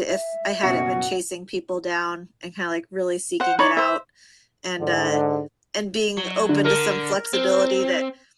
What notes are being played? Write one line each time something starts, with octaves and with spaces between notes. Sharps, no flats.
E5
F#1 B2 C#4 F#4
C5 F#5
D#4 C#5 D5 B5
C5 E5
G#2 D3
F#3
D3
D3 A#4
C4